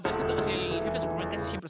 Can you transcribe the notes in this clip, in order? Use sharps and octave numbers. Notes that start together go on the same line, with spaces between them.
E1 A4
E1
E1
E1
E3
E3
E1
E2
C#3